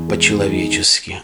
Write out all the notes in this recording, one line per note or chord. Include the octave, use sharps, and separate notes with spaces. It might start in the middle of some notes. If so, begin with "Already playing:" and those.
Already playing: E2
G#3
D#3
D#4